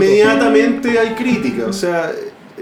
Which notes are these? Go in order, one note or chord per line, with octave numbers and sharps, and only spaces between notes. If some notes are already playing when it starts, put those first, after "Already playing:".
C#4
A4
G3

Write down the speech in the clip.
inmediatamente hay crítica, o sea,